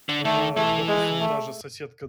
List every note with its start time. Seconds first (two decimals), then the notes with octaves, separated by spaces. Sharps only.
0.09 D3
0.25 D#3 A3
0.56 E3 A3
0.88 G#3
1.21 A3